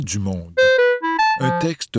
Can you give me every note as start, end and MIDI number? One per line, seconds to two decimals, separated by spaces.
0.58 0.73 72
0.78 0.93 71
1.03 1.16 64
1.19 1.34 81
1.42 1.61 53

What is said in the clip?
du monde. Un texte